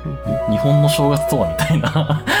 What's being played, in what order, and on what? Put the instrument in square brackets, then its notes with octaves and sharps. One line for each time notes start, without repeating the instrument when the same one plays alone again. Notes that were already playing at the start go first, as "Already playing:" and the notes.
[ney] E5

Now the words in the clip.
うん。に日本の正月とはみたいな